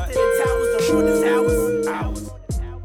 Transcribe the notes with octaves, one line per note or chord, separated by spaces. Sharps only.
A#4 C5
G#3 D#4 E4